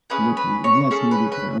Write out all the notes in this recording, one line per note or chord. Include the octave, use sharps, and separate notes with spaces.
C#4 G#4 B4
B4
C#5
C#4 G#4 A4
B4
B4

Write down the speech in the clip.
вот, властная элита, а